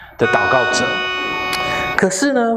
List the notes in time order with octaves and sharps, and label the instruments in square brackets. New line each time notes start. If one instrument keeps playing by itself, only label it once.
[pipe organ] F#4 F#5 D#6